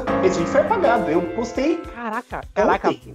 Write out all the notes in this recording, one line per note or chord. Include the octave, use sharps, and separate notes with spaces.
A1 G2 C#4 A#4 C5
E4 A4 C5 E5 F5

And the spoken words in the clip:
esse vídeo foi apagado. Eu postei. Caraca, caraca, Ontem.